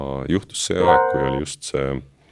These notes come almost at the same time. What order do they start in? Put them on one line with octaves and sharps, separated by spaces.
A#4 C5 F#5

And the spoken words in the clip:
juhtus see aeg, kui oli just see